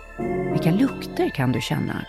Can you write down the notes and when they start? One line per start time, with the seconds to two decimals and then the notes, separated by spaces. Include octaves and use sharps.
0.18 D#2 C#3 F#3 F4
0.35 F4
0.51 D#4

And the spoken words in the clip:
Vilka lukter kan du känna?